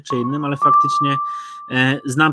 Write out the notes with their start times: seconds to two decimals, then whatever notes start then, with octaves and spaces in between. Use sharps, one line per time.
0.10 C#6
0.62 D6